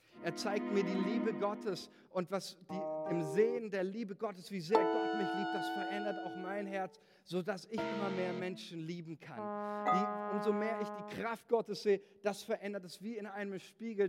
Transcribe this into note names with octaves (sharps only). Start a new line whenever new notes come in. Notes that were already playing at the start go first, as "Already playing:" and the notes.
G#3 B3 D#4 F4
D#3
G4
E4 A4 F#5 A5
C#2 C#3 A3 E4 A#4
G#3
F5 F#5 D#6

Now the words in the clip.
Er zeigt mir die Liebe Gottes und was die, im Sehen der Liebe Gottes, wie sehr Gott mich liebt, das verändert auch mein Herz, sodass ich immer mehr Menschen lieben kann. Die, umso mehr ich die Kraft Gottes sehe, das verändert es wie in einem Spiegel,